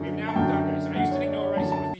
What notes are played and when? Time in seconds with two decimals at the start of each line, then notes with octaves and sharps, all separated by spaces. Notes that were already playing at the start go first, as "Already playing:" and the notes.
Already playing: F#2 D3
0.28 A5
0.36 F#2 D3 G5
0.96 F#2 D3 F#5
1.11 C#5
1.26 D5
1.41 C#5
1.57 F#2 D3 A5
1.72 A5